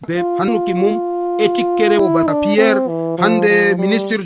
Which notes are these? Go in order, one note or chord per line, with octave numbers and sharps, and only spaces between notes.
F4
F4
E4
D4
C4
E3
F3
F3
G3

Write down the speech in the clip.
be hannuki mum e tikkerewo bana pierre hande ministre